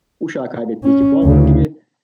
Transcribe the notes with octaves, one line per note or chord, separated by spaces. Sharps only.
C#4
D2 C#3